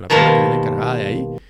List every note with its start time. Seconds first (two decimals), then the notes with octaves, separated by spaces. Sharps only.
0.10 B2 D#3 F3 G3 A#3